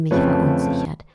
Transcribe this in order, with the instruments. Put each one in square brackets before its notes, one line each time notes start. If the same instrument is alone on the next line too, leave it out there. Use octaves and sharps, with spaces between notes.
[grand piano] F2 C#3 F3 A3 B4 C#5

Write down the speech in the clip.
mich verunsichert,